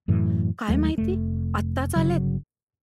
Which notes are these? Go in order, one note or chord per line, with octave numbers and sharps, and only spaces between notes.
F#2 A2 E3
D#2 F#3 G#3 A3
F1 A3
G1 C2 C#3 F#3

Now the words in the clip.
काय माहिती? आत्ताच आलेत.